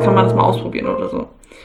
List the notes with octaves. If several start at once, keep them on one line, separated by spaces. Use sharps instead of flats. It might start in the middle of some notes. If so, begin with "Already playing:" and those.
Already playing: A#2 A3 D#4 A#4
C5